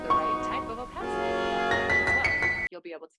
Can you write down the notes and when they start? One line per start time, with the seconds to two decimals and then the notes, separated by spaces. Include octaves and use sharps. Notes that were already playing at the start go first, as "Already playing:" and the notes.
Already playing: G#2 F#3 B3 D#4
0.10 C#6
1.00 F#3 A#3 C#4 F4 G#4
1.71 A#6
1.90 B6
2.07 B6
2.24 C#7
2.42 B6